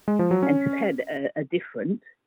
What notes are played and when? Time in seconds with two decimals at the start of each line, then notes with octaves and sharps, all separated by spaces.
0.08 G#3
0.19 F3
0.31 F#3
0.43 C#4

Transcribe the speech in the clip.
and has had a, a different